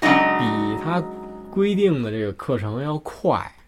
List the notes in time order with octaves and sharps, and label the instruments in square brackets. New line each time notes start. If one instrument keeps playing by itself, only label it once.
[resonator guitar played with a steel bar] G#2 C#3 F#3 D4 D#4 F#4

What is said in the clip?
比他规定的这个课程要快